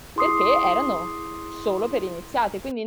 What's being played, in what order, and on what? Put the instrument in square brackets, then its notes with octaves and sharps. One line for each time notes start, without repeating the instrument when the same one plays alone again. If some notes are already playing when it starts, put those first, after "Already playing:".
[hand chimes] E4 G#4 C6 D6 D#6 C7